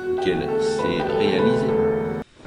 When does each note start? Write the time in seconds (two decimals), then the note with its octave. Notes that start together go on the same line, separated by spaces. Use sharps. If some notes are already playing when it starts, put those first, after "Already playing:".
Already playing: E1 F#4
0.18 G4
0.33 E2 D3 A3
0.49 A4
0.78 E1 B4
1.00 G4
1.09 A4
1.23 E2 D3 A3
1.39 B4
1.68 E1 A4